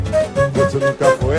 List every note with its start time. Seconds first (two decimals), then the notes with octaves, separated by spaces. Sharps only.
0.13 D#5
0.36 C#5
0.58 C#5
0.81 C#5
1.04 C5